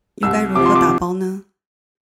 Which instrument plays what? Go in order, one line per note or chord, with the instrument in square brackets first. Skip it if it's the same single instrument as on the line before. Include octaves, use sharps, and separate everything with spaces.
[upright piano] C2 [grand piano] E6
[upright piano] C3 F3 [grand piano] D6
[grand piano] C6
D6